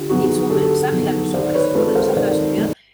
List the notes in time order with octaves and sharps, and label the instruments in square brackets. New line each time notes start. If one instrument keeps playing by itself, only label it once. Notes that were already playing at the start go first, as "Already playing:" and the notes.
Already playing: [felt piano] D3 [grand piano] F4 G4
[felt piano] F#3 B3 D#4 [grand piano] F#4 G#4
[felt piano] D3 [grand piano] G4 A4
[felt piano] F#3 B3 D#4
[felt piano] D#3 [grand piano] C5 D5
[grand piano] B4 C#5
[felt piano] G#3 C4 F4 [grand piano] A4 B4
[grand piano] A#4 C5
[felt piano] D#3 [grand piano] C5 D5
[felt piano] G#3